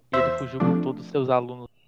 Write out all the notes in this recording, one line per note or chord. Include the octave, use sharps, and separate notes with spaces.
E2 C5 E5
C3 F3 A3 D4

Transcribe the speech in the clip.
E ele fugiu com todos os seus alunos